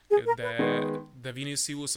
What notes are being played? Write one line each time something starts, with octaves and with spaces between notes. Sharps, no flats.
G#4
A#4
B4
D#3 G#3 B3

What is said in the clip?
de, de Vinicius